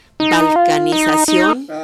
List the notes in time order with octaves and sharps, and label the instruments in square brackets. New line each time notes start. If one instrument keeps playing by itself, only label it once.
[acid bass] D#4
F4
D#4
D#4